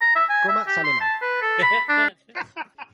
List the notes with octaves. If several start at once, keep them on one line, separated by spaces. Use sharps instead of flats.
A#5
E5
G#5
E5
G4
C6
A5
B4
A4
B5
D4